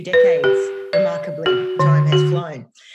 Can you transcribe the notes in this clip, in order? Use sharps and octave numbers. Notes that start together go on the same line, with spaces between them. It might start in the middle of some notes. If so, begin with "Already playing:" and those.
B4
G4
D5
F#4
D3
F#4